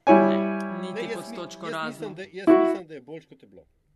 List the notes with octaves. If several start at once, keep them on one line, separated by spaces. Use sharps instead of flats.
G3 E4 C#5 G#5
E4 F#4